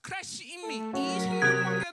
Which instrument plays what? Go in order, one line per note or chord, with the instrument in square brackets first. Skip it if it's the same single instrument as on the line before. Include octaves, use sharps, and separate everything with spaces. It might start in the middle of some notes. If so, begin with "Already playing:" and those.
[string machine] A3 [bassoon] A4
[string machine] F#3 A#4 B6 [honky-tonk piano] C#4 [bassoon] F#4
[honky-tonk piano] C3 D#6 F#6 [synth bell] G#6